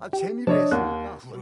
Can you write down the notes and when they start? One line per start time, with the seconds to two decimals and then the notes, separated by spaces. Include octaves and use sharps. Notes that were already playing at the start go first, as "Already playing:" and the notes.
0.13 G4
0.47 C3 F3 D4 C#5 D#5 A5
0.71 D#2 F#5